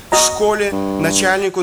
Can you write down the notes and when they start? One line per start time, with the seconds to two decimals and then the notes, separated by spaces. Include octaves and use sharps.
0.12 F#4 D#5 A#5
0.72 G2